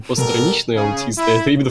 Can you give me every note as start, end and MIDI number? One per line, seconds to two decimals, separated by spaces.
0.17 0.56 47
0.17 0.56 55
0.17 0.56 69
0.17 0.56 70
0.75 1.06 49
0.75 1.06 68
1.18 1.46 64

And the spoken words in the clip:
постраничные аутисты, это именно